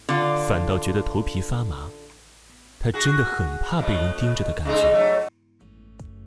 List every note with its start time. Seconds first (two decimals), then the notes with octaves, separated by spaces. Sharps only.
0.09 D3 F4
2.94 F#4 G#4
3.79 F2 B2 A3
4.65 C#3 G#3 D#4
4.92 F#3 A3